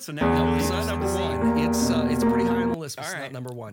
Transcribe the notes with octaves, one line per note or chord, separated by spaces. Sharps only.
E2
E2
G3
A#3
B2
A#3